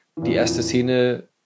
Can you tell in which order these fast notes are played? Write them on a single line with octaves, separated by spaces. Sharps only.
E3 A#2 F2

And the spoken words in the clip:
die erste Szene,